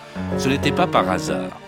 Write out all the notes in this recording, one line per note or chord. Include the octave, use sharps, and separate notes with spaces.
F#2
C#3 F#3
F#2
C#3 F#3
D#3
F#3 C#4
D#3
F#3 C#4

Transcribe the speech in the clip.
ce n'était pas par hasard.